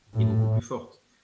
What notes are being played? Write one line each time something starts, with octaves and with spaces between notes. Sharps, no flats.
A2